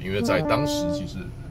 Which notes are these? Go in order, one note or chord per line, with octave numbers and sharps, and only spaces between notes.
A#3
D4
D#3
D4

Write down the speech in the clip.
因为在当时，其实